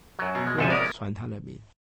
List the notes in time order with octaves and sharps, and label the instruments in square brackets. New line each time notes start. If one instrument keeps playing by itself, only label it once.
[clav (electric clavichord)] F#2 F#3
[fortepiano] B2
[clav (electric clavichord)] G#3
[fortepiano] F2 C3 [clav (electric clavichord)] G#2 A4 G#5
[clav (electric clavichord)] G#3 C#4 A#4 [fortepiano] D5 D#6